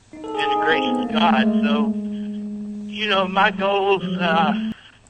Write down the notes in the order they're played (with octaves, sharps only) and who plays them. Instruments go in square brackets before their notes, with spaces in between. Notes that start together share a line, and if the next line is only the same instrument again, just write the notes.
[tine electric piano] D#4
A4
G#4
G#4
D#4
C4
B3
A#3
A3
G#3
A3
G#3
F#3
G3
F3
F#3
G3
G#3
A3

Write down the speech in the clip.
and a gracious God. So, you know, my goals, uh,